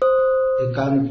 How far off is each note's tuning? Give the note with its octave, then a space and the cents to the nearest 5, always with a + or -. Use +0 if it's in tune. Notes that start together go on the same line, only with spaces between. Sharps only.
C5 +0 D#6 +0